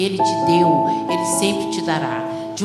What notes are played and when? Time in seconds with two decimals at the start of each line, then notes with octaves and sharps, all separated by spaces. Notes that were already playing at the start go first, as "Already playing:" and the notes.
0.19 E4 A5
0.42 C#4
0.64 A3
0.87 A3
1.09 E4 B5
1.32 C#4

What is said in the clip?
Ele te deu, Ele sempre te dará. De